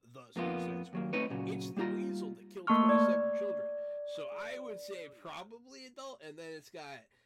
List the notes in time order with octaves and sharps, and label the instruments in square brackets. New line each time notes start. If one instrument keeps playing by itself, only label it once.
[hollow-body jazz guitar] F2 A#3 B3 F4
D#2 F#3 A#3
A3 C4 D#4 B4 C#5
A#2 C#3 F#3
G3 A#3 D#4 F4 A#5
[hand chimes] A3 A#3 A5 C#6 F6
D5